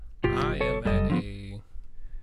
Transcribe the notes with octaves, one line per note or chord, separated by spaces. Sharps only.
F#1 B2 F4 G4
A4 C#5
F1 F#2 G3 A4 D#5
D3 D#3 F3 B3